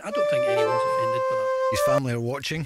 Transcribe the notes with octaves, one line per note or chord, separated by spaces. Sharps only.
D5
G4
A4
C5
C5
D5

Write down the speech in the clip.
I don't think anyone's offended by that. His family are watching.